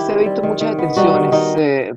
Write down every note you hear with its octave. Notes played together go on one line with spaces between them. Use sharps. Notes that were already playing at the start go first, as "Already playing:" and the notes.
Already playing: D#3 G3 E4 G4
C4
G3
D#3
D#3
B3
G3 D#4 F#4
D#3
D#3 D#4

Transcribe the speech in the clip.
se ha visto muchas detenciones eh,